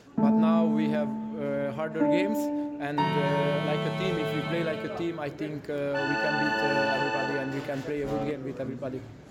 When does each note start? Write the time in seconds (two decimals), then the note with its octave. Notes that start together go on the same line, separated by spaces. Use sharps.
0.17 A3
2.00 D4
2.98 A2 D#3 F#3 A3 A#5
5.94 A2 A5 F#6
8.01 A2